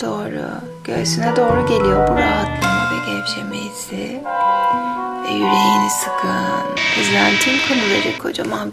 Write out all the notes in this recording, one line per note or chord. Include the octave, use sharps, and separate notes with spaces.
E3
D4 A#4 B4 A#5
F2 C#3 F3 A#5 C#6
G#1 D3 E6
D#4 F#5
D#2 D4
C5 F5
B4 C5 F5 G5 B5
F#4
F#5 A5 B5 C6
F#4 B4 C#5
D#4 E4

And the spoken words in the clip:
doğru, göğsüne doğru geliyor bu rahatlama ve gevşeme hissi. Ve yüreğini sıkan, üzen tüm konuları kocaman